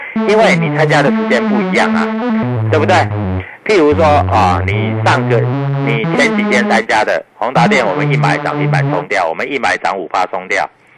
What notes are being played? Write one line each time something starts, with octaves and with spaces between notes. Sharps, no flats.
A3
G#3
F#3
E3
D3
A3
G#3
F#3
A3
B3
A3
B2
A2
G#2
G#2
F#2
F#2
A2
B2
C#3
E3
B3
A3
G#3
E3
G#3
F#3
D3
C#3
D3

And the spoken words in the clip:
因为你参加的时间不一样啊，对不对？譬如说啊，你上个你前几天参加的宏达店，我们一买涨停板冲掉，我们一买涨五趴冲掉，